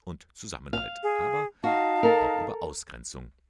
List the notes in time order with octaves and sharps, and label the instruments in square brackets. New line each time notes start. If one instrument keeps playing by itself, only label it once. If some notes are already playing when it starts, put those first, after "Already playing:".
[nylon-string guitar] F5
[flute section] G#4
[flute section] D#4 F5 A5 [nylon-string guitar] F#4
[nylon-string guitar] A4 A#4